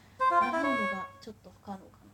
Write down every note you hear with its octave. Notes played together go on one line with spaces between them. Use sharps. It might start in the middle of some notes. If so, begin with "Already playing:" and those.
C5
F4
G5
E4
C#5